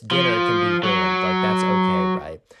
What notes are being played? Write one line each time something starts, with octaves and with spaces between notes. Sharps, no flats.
F3
F#3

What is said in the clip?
dinner can be ruined. Like, that's okay, right?